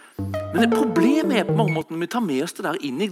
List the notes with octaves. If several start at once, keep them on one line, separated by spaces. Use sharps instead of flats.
G2
D#5
A#3
A4
E4
G3
D#3
C#7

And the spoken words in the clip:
Men problemet er på mange måter når vi tar med oss det der inn i